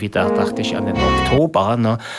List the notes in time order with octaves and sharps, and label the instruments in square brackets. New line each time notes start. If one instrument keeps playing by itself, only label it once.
[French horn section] G#3 A#3
A2 A#3 C4
[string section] C2 F2 F#4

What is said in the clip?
wieder dachte ich an den Oktober, ne?